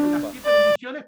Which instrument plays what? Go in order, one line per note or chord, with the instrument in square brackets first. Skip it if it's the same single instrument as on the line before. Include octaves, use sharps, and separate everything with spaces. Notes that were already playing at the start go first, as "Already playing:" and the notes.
Already playing: [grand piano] D4
[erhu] D5